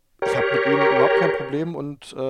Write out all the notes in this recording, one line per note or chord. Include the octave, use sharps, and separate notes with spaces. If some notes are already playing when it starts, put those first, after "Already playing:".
G4 A#4 C#5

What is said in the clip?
ich habe mit ihm überhaupt kein Problem und